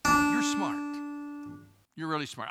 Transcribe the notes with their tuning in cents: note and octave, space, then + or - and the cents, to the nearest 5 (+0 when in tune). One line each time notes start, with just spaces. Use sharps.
D4 -15